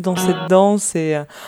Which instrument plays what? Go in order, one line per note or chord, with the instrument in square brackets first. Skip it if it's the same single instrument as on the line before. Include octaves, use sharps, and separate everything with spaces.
[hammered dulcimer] A#3
[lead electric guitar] F#3
[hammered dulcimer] C#4